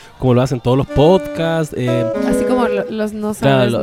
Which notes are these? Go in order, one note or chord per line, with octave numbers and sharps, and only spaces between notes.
D4
E4 C#5
G#3 A#3 C4 D5
B4